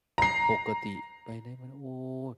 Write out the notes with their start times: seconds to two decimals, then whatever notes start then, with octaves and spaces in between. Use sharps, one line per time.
0.18 A#5 C7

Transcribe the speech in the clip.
ปกติไปได้มันโอ้